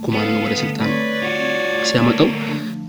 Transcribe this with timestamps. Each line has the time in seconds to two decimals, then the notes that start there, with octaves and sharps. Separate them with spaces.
0.13 B3 A4 F5
0.82 B4 C#5 D5
1.23 F4 F#4
2.00 A3 A#3